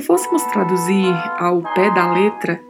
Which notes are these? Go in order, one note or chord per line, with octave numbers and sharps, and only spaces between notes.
B3 A4 B5
F4
D#4 G4 G#5 C6